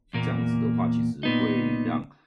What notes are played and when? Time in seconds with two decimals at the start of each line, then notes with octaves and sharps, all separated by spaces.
0.13 E2 A#2 A#3
1.23 A#2 B3 D#4